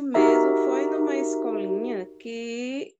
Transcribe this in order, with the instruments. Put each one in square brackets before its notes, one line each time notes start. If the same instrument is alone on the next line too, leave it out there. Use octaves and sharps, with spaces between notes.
[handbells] D#4 F#4 G4 A#4 E5 A#5